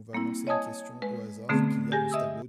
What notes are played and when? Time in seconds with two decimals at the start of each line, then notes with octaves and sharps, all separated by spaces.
0.13 G3 A#3 C4 E4
0.47 C#5 D#5 G#5 A5 D#6 G#6
1.02 G#3 B4
1.49 B2 D3 A3 B3 C4 G#4
1.92 G4 G#4 G#5 A#6
2.11 D#5 E5 D#6 E6